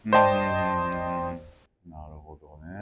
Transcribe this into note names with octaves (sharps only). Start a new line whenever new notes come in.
C5 D5 D#5 G5 A5